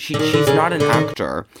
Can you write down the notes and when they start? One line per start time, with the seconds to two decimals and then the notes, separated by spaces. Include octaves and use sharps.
0.14 D3
0.19 D#3
0.33 D3
0.47 C#3
0.80 D3
0.93 D#3